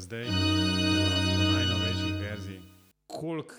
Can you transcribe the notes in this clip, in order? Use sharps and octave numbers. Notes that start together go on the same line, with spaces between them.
F#2 D#4 D#6 F#6